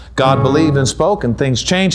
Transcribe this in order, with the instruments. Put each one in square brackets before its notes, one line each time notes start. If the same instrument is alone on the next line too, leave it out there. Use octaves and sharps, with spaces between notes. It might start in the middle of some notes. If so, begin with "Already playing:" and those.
[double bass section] G2 C#3 C#4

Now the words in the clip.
God believed and spoke, and things change.